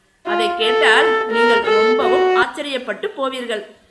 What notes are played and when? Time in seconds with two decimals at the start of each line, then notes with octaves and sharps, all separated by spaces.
0.27 F4
0.62 A4
0.97 A4
1.32 A#4
1.67 A4
2.02 F#4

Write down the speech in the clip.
அதை கேட்டால் நீங்கள் ரொம்பவும் ஆச்சரியப்பட்டு போவீர்கள்